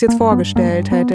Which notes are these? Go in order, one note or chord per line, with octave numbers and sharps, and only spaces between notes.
A#3
G2
B3
G2 A#3
B3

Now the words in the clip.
jetzt vorgestellt hätte.